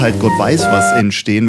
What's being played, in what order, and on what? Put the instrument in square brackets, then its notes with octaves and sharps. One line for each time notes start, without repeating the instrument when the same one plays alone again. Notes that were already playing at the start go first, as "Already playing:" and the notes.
Already playing: [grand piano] D#4
G2
[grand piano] F3 [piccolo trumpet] A#5
[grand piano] A#4
[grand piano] G3 [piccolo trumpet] F5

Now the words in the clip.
halt Gott weiß was entstehen.